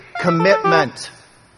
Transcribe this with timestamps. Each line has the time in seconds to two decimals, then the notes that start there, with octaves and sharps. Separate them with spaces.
0.15 F5
0.27 E5
0.40 A4
0.52 A4
0.64 G4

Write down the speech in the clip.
Commitment.